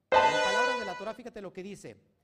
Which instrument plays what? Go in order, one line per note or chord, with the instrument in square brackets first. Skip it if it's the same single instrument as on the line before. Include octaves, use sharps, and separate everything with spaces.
[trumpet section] B4 [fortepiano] C5 D#5 A5